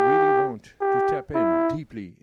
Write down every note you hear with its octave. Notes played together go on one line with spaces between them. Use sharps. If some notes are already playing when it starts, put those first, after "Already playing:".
Already playing: G4
G4
E4